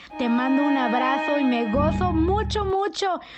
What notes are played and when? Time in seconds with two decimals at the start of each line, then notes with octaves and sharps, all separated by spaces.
0.12 D#4 G#5
1.74 D1 G2 A#2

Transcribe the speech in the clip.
Te mando un abrazo y me gozo mucho, mucho